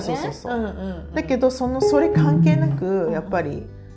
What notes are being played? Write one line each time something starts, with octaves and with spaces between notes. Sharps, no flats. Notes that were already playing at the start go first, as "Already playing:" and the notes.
D2
G#4
D#3
E3
C#3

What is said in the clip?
そうそうそうだけどそのそれ関係なくやっぱり、